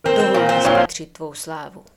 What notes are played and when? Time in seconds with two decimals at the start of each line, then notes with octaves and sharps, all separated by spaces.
0.04 C4 A#4
0.19 C4
0.34 A#2
0.49 C4
0.65 A#2 C#5 F5